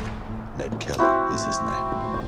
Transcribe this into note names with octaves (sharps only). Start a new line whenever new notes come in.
C4 E4 F#4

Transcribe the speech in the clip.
Ned Kelly is his name.